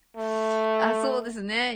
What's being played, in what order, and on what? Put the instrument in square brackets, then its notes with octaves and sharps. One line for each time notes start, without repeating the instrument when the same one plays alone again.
[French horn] A3